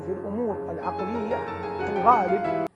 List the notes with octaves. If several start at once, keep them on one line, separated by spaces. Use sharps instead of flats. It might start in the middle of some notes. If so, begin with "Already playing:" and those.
Already playing: F#1 F2 C#3
F#1
F2 C#3
F#1 G#4 G#5
A4 A5
F2 C#3 A#4 A#5
A#4 A#5
F#1 A4 A5
G#4 G#5
F2 C#3 F#4 F#5
G4 G5
G#2 F#4 F#5
F4 F5
E3 G3 E4 E5